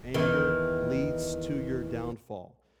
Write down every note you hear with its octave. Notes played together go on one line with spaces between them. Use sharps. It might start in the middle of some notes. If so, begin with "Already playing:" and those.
E2 D#3 E3